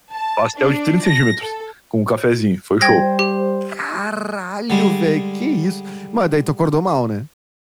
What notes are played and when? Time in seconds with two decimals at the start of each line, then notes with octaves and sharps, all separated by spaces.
0.12 A5
0.58 D4
1.04 A#6
1.42 A4
2.81 G3 C5 G5 G#6 A#6
3.19 G4
4.70 D3 G3 G#3